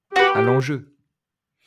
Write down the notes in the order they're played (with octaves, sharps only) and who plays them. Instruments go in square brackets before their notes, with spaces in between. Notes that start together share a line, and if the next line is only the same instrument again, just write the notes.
[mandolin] F#4 B4 [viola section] G4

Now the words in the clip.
à l'enjeu.